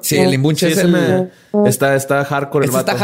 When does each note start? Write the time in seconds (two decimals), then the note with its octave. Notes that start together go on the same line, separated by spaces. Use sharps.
0.16 F#3
1.07 F#3
1.54 G#3